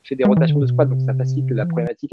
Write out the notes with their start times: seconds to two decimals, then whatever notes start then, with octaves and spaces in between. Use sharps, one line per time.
0.25 G#3
0.37 E3
0.49 D3
0.62 B2
0.79 C3
1.63 F3
1.70 E3